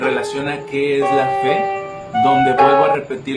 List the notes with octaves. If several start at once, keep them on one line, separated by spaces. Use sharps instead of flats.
G#4 A4
G4 C#5
D5
F#5
G4 A4 C#5 G#5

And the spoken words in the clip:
relación a qué es la fe, donde vuelvo a repetir